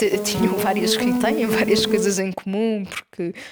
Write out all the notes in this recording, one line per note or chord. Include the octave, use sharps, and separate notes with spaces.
G#3
F#3
G#3
A3
B3
A3
A3
A3
A3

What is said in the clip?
tinham várias têm várias coisas em comum porque